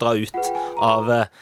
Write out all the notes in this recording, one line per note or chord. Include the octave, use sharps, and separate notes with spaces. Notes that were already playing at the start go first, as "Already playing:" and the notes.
F4 G#4 B4 F#5
G5
G#5
A#5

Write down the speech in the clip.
dra ut av eh,